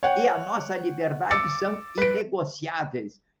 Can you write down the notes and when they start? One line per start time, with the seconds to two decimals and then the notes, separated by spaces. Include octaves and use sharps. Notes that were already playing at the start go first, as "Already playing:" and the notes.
0.03 C#5 F#5 G5
1.31 D6 E6 A6 C#7
1.98 B4 D7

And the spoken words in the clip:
e a nossa liberdade são inegociáveis.